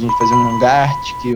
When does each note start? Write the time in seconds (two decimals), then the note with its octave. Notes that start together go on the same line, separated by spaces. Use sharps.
0.09 B5
0.21 B5
0.33 B5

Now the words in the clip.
gente fazia um Gartic,